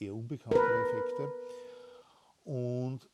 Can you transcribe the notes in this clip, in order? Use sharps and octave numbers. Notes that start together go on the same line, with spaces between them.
A#4 B4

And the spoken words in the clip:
eher unbekanntere Effekte. Und